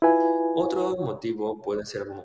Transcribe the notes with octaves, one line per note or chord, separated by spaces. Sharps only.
E4 F4 B4 G#5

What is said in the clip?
Otro motivo puede ser